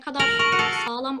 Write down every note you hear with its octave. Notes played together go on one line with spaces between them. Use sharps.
A#4 F#7
A#4 C#6
F#4
A4 C7